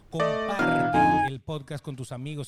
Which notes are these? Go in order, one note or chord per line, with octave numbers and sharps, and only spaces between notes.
A3 D5 D#5
B2 E3 D4 E4 F5 A#5
F2 D3 D#4 F4 G#5